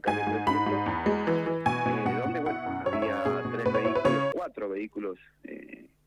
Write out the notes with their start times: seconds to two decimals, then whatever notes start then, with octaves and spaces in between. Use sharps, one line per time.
0.07 G#2 G#5
0.27 G#2
0.47 G#2 B5
0.66 G#2
0.86 E2
1.06 G#3
1.27 E3
1.46 E3
1.66 B2 G#5
1.86 B2
2.05 B2 F#5
2.26 B2
2.46 E4 F#5
2.66 F#2
2.86 F#2 C#5
2.93 E5
3.02 F#2 C#5
3.25 B2 G#4
3.45 B2
3.66 B2 B4
3.75 C#5
3.85 E4 C#5
3.95 B4
4.05 C#3 C#5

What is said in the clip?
calle 300, eh, donde, bueno, había tres vehículos, cuatro vehículos eh,